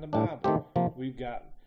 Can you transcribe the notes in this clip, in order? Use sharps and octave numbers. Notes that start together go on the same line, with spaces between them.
A2 G3 D4
D#3 A3 C4 G4
C3 F3 A#3